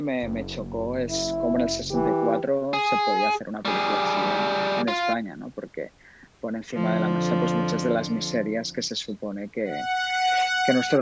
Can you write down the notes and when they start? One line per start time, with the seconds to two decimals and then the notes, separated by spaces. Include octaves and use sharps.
0.22 F#1
1.10 E4
1.91 E3 G4
2.74 G#4
3.65 G3 G#4
4.88 F4
6.73 F2 D3 F3
9.65 F#5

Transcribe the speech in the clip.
me, me, chocó es cómo en el 64 se podía hacer una película así en, en, España, ¿no? Porque pone encima de la mesa pues muchas de las miserias que se supone que, que nuestro